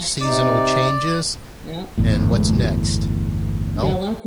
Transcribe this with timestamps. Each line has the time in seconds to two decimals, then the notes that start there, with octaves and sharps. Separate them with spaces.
0.21 C3 D#4 D5
1.98 G1 E2 A2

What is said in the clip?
yes. seasonal changes. Yeah. And what's mm-hmm. next? Oh, yeah, lots